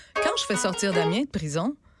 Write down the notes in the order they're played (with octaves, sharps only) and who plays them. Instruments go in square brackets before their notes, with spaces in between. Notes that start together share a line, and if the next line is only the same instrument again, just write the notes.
[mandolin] D#4 G#4 C#5
B3 B4
A#4
D#4 G#4 A#4
A#4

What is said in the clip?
Quand je fais sortir Damien de prison,